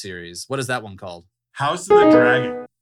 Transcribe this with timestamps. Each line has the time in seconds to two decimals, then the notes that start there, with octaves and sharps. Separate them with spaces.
1.90 G#4
2.02 D#4
2.13 B3